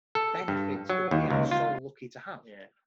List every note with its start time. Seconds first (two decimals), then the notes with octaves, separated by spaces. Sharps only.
0.15 A4
0.48 G2
0.90 F#3
1.11 D#2
1.30 C#2
1.51 F4